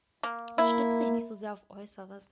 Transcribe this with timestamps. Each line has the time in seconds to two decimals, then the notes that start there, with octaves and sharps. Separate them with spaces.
0.23 A#3
0.58 A#3 E4